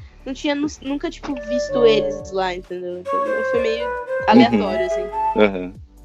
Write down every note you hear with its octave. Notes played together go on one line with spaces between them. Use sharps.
D5
D3 C#5
C#5
C5
D5
B4
C5
G#5
G#4
E5
G#4
A5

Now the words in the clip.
não tinha nu- nunca, tipo, visto eles lá, entendeu? Então foi meio aleatório, Uhum. assim. Aham.